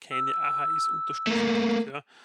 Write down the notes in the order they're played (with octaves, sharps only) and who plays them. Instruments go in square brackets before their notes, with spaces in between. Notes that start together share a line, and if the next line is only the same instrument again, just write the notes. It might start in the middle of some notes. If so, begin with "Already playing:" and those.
[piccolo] E6
[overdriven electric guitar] A3 A#3